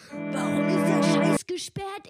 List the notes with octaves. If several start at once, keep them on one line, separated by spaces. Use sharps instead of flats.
E3 G#3 D4